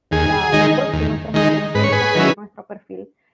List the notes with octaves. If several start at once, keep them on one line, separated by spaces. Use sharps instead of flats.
D#2 G#4
D#3 G#3 D#4
D#2
D#3 G#3 D#4
G#2 B4
C#5
G#4 B4
D#3 F#3 C#4 E4